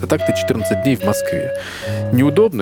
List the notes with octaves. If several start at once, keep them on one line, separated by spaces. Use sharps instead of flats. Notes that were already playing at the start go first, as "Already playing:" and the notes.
Already playing: F#2
E5
E5
C#5
G#2 C#5
C#5